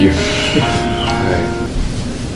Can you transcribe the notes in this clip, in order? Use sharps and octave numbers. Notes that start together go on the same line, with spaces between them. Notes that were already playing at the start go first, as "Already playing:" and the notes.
Already playing: D4
G#3
A#2
A#2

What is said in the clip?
you. All right.